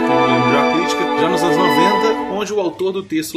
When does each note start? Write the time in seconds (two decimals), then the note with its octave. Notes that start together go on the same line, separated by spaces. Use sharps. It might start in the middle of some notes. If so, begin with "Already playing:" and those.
Already playing: B3 E4 A4
0.09 D6
0.82 B3 D4 A4
1.56 B5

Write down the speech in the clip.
Eu me lembro de uma crítica já nos anos 90, onde o autor do texto